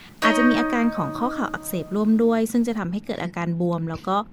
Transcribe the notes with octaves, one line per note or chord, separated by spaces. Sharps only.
D#4 C#5 D#5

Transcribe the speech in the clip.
อาจจะมีอาการของข้อเข่าอักเสบร่วมด้วย ซึ่งจะทำให้เกิดอาการบวม แล้วก็